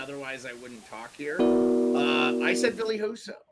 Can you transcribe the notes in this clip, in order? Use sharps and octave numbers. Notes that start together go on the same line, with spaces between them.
B3 E4 F#4 A#4 D5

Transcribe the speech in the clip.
Otherwise, I wouldn't talk here. Uh, I said Billy Husso.